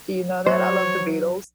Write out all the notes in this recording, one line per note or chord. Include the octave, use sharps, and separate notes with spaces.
F#3 F#4 C5 C#5